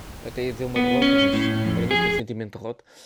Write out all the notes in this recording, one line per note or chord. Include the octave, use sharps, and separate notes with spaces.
B3
C#4
A2
F2
G#4